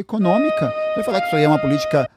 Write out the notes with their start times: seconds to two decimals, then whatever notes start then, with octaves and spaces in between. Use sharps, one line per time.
0.22 D#5
0.67 D#5
1.11 F5
1.56 D#5